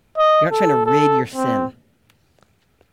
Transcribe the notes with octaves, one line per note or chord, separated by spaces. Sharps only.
D#5
A4
A4
C4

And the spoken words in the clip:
You're not trying to rid your sin.